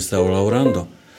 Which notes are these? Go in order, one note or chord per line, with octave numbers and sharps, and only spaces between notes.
A4
B4
C5